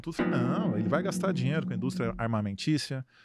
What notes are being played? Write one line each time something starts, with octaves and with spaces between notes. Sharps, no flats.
F#2 A#2 F3 G3 B3 D#4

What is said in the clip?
tudo. Eu falei, não, ele vai gastar dinheiro com a indústria armamentícia,